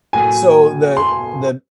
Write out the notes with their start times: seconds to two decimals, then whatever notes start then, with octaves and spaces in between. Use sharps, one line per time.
0.13 A2 F#3 A#3 G#5
0.97 C6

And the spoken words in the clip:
So the the